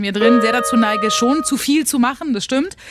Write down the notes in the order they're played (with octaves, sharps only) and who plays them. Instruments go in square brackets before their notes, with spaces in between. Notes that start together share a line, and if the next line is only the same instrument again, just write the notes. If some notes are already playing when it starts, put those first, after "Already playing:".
[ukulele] A#4 C#5 [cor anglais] D#5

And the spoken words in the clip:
mir drin sehr dazu neige, schon zu viel zu machen, das stimmt.